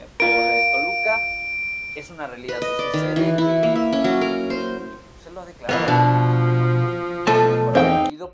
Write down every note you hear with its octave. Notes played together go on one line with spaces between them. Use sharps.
F4 A#4 D7
B4
D#5
D5
D#3
E3
E4
A#3
E5
C#4
F#3
A#4
C5
E3 F3 A#3 B3
B2 D4
B1 A3 A5
E2 C4 D#4 G5